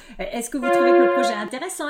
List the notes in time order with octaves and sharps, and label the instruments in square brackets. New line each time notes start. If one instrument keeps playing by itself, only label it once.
[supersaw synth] F4 [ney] C#5